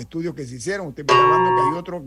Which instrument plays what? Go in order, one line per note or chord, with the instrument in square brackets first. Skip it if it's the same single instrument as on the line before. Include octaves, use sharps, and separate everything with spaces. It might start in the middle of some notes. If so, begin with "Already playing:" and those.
[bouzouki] B2 A#5